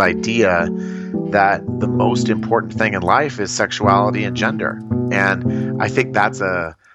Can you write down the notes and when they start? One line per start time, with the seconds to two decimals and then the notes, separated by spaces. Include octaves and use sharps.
0.05 F#3 A3
0.59 F#3 A3
1.14 E3 G3
1.67 B2
1.81 B2
1.94 B2
2.08 A2
2.21 A2
2.75 B2
3.83 B2
4.37 A2
4.91 B2
5.45 A2 C3